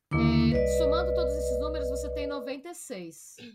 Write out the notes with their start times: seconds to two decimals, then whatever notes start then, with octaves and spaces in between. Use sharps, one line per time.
0.11 D#2 D3 A#3 E4 D6
0.52 C2 B4 D5 D#5